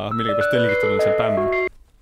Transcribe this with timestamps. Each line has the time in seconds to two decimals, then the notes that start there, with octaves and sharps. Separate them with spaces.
0.11 E6
0.29 D5
0.41 F#6
0.55 B4
0.69 C7
0.83 A4
0.99 D#5
1.23 E5
1.37 F#4
1.52 C7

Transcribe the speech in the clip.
millegipärast tõlgitud on see Bämm